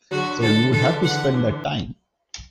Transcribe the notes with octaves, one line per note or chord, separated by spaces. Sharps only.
D3 F#3 F#4
A4
D3 A4
E3
D3
E3 F#5
D3
E3
D3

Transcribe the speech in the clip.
So yeah. you would have to spend that time.